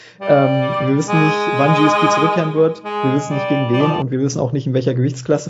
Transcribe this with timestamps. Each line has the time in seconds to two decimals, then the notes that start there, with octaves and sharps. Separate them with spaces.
0.21 G3
1.08 G#3
2.84 G#3
3.29 G3
3.72 G3
3.81 F3